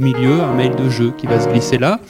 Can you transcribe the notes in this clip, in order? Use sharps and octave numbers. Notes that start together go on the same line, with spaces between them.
A#4
G#4
F#4
F4
D3 F#3 A#3 D#4
D3 F#3 A#3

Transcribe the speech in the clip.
milieu un mail de jeu qui va se glisser là.